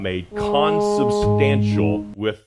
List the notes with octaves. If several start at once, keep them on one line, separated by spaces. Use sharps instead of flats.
G#3
G#2
D#4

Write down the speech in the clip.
made, consubstantial with